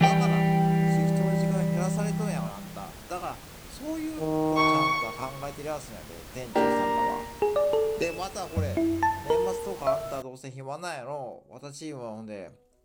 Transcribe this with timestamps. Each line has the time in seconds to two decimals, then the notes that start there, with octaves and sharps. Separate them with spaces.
0.01 E3 G3 G5
4.19 D#3
4.57 C#6
6.56 A#3 D4 G4 A#5
7.42 G#4
7.56 D5
7.73 A4
8.02 E7
8.57 F#2
8.77 E4
9.03 A5
9.30 A#4
9.87 E5